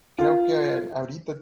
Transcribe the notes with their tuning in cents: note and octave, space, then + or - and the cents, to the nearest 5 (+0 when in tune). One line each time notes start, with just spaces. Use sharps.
F4 -5